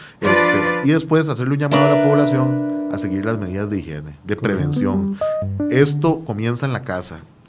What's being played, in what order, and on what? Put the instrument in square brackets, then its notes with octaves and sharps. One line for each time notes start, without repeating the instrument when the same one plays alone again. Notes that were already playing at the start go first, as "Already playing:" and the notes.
[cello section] F3 D4 F4 B4 D5
[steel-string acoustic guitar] D4 A#4 B4 D5 E5
[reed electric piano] D3
B3
G3
D#5
G2
D4
D3